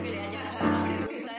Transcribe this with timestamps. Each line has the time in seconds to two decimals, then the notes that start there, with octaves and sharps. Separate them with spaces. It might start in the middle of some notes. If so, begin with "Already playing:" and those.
Already playing: F#2 E3 A3 D4
0.61 F#2 E3 A3 D4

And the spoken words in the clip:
que le haya hecho esa pregunta